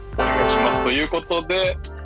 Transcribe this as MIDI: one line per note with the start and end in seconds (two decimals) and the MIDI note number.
0.20 0.88 48
0.20 0.88 55
0.20 0.88 57
0.20 0.88 66
0.20 0.88 69